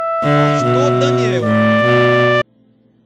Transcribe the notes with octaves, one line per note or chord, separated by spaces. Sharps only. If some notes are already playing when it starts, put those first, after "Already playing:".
Already playing: E5
D3
B2
A2 D5
B2